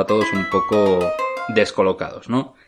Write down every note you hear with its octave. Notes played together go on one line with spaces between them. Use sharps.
C5
E4
E5
C#6
D#5
A#4
D#5
C5
F5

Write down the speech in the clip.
a todos un poco descolocados, ¿no?